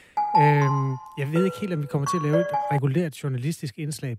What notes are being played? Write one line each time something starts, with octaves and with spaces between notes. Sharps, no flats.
G#5
A5
C6
B4
C#6
D5
G#5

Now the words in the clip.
Øhm, jeg ved ikke helt, om vi kommer til at lave et regulært journalistisk indslag